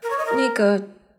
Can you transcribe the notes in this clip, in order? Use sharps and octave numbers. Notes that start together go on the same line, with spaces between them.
A#4
C#5
D#5
A#4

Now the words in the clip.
那个